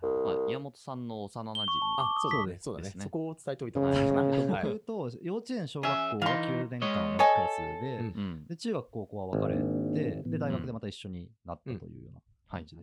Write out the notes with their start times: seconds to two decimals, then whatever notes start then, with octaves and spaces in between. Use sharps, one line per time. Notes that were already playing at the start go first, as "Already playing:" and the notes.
0.02 C2
1.55 G7
1.68 C#6
1.82 A5
2.00 D6
2.16 D#6
2.31 B6
3.76 C#3
5.83 C#4 G#4 E5
6.22 E3 D#4 F5 C6
6.82 G#3 C#5 D#5
7.19 A4 C#5 D#5 G#5
9.33 G#1
9.54 A#3 D4
10.25 A2 E3 B3